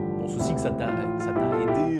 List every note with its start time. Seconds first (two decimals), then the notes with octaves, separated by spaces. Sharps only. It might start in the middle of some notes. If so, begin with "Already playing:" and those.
Already playing: A1 G2 D3 F3 G4
0.39 E1 D2 C3 E3 E4
0.88 A1 A2 F3 F4
1.03 F4
1.20 F4
1.36 C2 B2 E4 G4
1.52 F4 A4
1.68 E4 G4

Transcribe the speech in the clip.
pense aussi que ça t'a que ça t'a aidé.